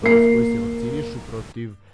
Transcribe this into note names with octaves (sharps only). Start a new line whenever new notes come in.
A#3 C7